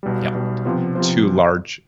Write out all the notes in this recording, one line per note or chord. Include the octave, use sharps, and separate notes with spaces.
B1 B2 G3
B1 B2 G3
C3 F3 B3 F4 C5
C3 F3 B3 F4 C5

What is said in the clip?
yep. too large.